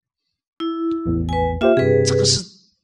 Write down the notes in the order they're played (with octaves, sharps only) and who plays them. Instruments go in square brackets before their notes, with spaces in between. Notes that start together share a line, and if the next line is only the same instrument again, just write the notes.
[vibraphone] E4
[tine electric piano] A1 E2
[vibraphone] B4 G#5
[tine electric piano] A#3 G4 C5 [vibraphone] F4 E5
[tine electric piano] G2 C3 [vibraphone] G#4 B4